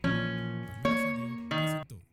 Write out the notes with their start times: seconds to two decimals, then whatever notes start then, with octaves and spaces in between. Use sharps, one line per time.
0.04 A#2 E3 F3 C#4
0.85 A#3 C#5
1.51 D#3